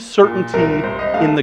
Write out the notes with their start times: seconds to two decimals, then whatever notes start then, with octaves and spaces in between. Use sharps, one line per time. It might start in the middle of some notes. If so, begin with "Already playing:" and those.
0.23 A#2
0.54 C2 A#4
0.83 C2 C5
0.99 D#5
1.14 A3 F5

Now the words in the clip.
certainty in the